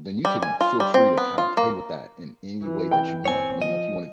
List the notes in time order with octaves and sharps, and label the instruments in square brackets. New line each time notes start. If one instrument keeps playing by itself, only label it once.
[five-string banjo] G3
G#5
F4
G3
C4
B3
F4
A#3
[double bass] E3
[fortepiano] G5
[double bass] C4 [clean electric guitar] C#5 G#5
[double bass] F3 [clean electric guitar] D#5